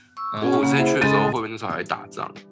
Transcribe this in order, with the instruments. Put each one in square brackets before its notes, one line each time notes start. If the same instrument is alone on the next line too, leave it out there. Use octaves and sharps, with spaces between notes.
[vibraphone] C#6 E6
[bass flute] C#4 [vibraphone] G#4
[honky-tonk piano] C#3 [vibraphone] A#3 F#5
[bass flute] E4 [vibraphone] G#4 C5
[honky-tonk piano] C#3 A6 D#7 [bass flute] G#3 [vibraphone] A4